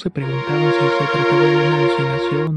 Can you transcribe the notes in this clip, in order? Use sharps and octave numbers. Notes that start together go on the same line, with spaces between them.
F4 A#4 C#5